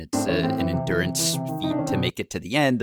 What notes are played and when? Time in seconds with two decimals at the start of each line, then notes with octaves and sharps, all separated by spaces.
0.13 A2 C4 D4
0.29 E3 C#4
0.43 A2 C4
0.59 E3
0.73 C3
0.88 E3
1.03 C3
1.19 E3
1.33 C3
1.48 D#3
1.63 C3 D#4
1.70 D4
1.79 D#3 C#4
1.86 C4 D4
1.93 B2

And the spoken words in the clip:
it's a, an endurance feat to make it to the end.